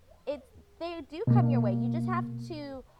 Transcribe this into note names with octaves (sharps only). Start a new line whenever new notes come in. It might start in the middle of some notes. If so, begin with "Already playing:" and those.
B2 A#3